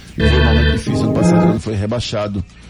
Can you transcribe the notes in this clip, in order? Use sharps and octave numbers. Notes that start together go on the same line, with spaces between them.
D2 A3 B4 A5 G6
C3 D#3 G#3
E3 F3 D#4 G#4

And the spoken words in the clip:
Viveu um momento difícil ano passado quando foi rebaixado